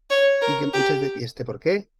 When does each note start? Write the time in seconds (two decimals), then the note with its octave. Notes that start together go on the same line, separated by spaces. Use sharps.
0.10 C#5
0.41 A#4
0.73 G4